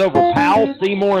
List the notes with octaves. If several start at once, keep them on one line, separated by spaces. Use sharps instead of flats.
F4
D4
C#4